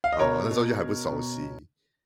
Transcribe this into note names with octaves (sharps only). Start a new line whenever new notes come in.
F5
D#5
B2 A#4 C#5
B2
B2
B2
B2